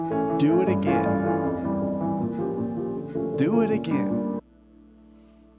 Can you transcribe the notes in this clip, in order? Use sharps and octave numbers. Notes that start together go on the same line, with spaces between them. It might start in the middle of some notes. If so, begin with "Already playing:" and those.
Already playing: E3
A3 C#4
E3
A3 C#4
G2
E3 A3 C#4 F4
G2
E3 A3 C#4 F4
F2
E3 G3
F2
E3 G3
A#2
F3 C#4 G4
A#2
F3 C#4 G4
D3
F3 A3 C#4
D3
F3 A3 C#4
A#2
G3 D4
A#2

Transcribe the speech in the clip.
do it again. Do it again.